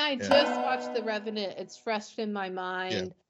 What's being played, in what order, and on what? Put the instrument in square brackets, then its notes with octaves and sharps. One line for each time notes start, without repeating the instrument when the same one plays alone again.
[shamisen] B3 D#4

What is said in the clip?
I Yeah. just watched The Revenant. It's fresh in my mind.